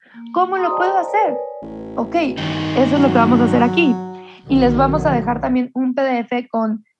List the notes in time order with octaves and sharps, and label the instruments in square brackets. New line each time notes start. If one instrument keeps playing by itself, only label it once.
[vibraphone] A#3
F#4 G#4 A#5 C6 D#6
C5 D5 D#5 G5 A5 A#5
A#4 B4 C#5 D5 G#5
[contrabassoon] A1
[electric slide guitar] G2 D#3 D#4
[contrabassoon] F#3
[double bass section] B1 D3 D#3 F#3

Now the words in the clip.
¿Cómo lo puedo hacer? Ok, eso es lo que vamos a hacer aquí. Y les vamos a dejar también un PDF con